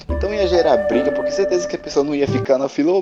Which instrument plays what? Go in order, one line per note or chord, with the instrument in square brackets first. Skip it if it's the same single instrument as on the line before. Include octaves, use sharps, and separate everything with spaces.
[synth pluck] D2 E4 [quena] D5
[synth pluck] F#5
C4 D4 A4
[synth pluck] A2 D3 G3 [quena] G4